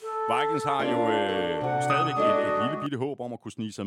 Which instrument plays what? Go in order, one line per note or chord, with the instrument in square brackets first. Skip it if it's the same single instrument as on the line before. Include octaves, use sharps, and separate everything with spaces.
[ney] A4
[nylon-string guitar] C#4 A#4 D5 [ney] D4 [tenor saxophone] F4
[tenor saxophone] D4 [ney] F#4 [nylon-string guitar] A4
[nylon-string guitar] C3 F#4 [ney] F#5
[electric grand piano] D#6
[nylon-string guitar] G#3 A4 D#5 [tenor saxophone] D4 [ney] F#4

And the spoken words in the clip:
Vikings har jo øh, stadigvæk et, et lille bitte håb om at kunne snige sig